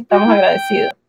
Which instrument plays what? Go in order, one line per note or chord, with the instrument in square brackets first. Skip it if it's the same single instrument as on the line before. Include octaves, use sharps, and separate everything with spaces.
[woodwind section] F#4 [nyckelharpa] G5
[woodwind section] E4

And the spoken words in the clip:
estamos agradecidos.